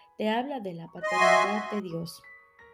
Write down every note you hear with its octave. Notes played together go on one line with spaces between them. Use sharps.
F#4 D#5 E5 G#5 C6